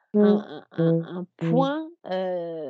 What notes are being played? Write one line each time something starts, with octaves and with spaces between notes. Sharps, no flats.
G#3
E3
E3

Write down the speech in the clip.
un, point